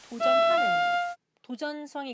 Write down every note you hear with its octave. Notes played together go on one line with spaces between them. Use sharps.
E5
F5